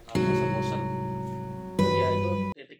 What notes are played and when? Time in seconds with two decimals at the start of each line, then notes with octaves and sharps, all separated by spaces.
0.15 C2 G#2 F#3
1.79 G2 F#3 G3 B4